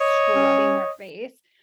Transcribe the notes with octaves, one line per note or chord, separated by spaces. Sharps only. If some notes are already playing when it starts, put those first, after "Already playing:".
Already playing: C#5 D#5
C#4